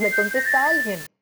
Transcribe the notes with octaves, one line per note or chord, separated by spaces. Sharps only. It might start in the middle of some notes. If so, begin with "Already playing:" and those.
C7
G6
G6
A#6
A6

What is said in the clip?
le contesta a alguien